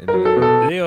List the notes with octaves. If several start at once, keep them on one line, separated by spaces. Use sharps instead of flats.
A#4
F#3
A4
B2
A4